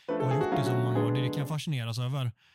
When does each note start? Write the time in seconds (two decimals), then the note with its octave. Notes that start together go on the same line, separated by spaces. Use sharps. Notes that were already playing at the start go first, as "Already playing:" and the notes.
0.08 F3 A3 D4 B4
0.20 A4
0.31 G#4
0.41 F#4
0.52 D3 F#3 A3 C#4 F4
0.66 F#4
0.95 D3 G#3 B3 D4 G#4
1.39 D4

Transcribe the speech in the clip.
och har gjort det så många år, det, det kan jag fascineras över.